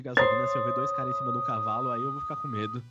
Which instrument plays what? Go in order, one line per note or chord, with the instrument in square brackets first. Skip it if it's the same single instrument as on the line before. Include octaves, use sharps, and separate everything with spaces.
[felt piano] C5 A6 [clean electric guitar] C#5 A#5 C6 [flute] D#6